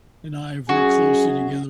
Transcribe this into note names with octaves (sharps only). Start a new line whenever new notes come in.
F#2 F#4 G#4